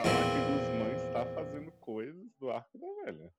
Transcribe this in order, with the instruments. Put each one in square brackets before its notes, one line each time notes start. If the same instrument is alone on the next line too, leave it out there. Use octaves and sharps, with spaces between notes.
[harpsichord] E2 A#2 F3 C4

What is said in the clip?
falar que Guzmán está fazendo coisas do arco da velha.